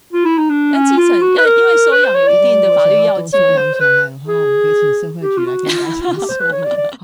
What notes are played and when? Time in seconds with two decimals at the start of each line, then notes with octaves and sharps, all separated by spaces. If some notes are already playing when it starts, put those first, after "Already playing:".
0.13 F4
0.25 E4
0.38 D#4
0.50 D4
0.74 C#4
0.97 F4
1.21 F#4
1.38 B4
1.44 A#4
1.92 B4
2.04 C5
2.15 C#5
2.27 D5
3.33 C#5
3.57 C5
3.75 C5
3.80 B4
4.28 G#4
5.22 G4
5.37 F4
5.46 F#4
5.69 F4
5.85 E4
6.01 F4
6.16 G4
6.29 C5
6.40 B4
6.52 C#5
6.64 D5
6.76 D5